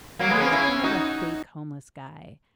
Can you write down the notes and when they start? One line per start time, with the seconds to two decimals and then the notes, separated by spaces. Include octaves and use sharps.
0.19 F#3 A#3
0.30 G#3 B3
0.41 A#3 C#4
0.52 C#4 E4
0.83 D#4 F#4